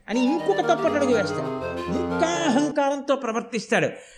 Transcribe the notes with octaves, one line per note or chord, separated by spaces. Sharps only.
G3 A#5
G#5
D#3 D#5
D5
A#3 A#4
G4
G2 G#4
G#4
D#3 A#4
G#4
C3
G#4
F2 C5
F4
F2
G#4
F3 A#4
D3 D5